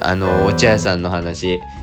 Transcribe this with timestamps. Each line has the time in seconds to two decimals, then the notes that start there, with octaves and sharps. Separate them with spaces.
0.23 E2 F#3 B4 C5 D5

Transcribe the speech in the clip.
あの、お茶屋さんの話。